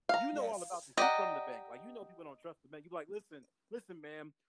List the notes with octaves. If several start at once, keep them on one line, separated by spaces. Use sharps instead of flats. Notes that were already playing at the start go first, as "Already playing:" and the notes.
F5 A#5
G4 D5 D#5 F#5 A#5